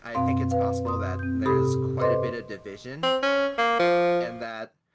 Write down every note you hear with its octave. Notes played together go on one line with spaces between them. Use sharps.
F#2 B2 C4 F5 C6
B4 F5
F#2 C6 D#6
C4 G6
G#2 C3 G4 A4 B5 D#6
A4 B4 C5 D#5 C6 D6
C4
C#4
A#3
F3